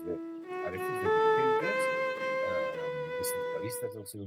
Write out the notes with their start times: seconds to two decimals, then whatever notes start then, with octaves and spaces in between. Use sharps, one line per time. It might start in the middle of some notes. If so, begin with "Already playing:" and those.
Already playing: E4
0.47 F#4
0.77 F#4
1.05 A4
1.63 C5
2.21 C5
2.78 B4